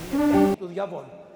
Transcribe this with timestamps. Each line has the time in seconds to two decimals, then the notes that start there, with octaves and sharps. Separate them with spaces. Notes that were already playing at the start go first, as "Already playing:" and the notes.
0.13 C#4
0.18 D4
0.33 G3 C#4 G4